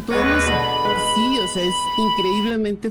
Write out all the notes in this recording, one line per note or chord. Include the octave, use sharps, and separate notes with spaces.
D#2 G#3 B4 C#5 A#6
B2 D3 B5
G#3 B4 F5